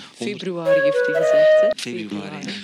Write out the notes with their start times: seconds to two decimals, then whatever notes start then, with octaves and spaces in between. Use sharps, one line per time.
0.66 C#5
0.93 B4
1.15 E5
1.21 D#5